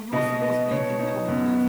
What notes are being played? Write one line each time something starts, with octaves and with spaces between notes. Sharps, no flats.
B2 D#5
B3 D#5
B2 C#5
D#4
F#2 B3